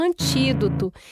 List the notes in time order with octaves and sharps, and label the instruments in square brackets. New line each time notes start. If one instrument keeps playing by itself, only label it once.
[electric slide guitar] E2 C#3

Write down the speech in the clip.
antídoto.